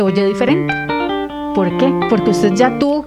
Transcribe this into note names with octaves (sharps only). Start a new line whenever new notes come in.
G3
D3
G5
D4 A#4
F4
G4
D4
F3
G4
D3 F4
A#3